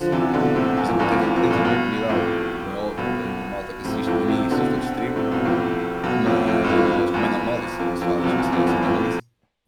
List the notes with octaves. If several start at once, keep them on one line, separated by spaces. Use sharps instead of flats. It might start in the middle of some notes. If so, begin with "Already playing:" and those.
Already playing: D3 F3
C3 E3
B2 D3
A2 C3
E2
F2
E2 G2
F2
E2
F2
E2 G2
G2 B2
F2 A2
G2 B2
A2 C3
F2 A2
A2 C3
B2 D3
A2 C3
G2 B2
F2 A2
G2 B2
F2 A2
F2
G2
F2
F2
E2 G2
F2
F2
C3
G2 B2
E2
F2
E2 G2
F2 A2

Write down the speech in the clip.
sem dúvida. Por exemplo, eu tenho dentro da minha comunidade, como é óbvio, tenho malta que assiste a mim e assiste outros streamers, mas como é normal, isso, é- isso faz, isso é, isso é normalíssimo.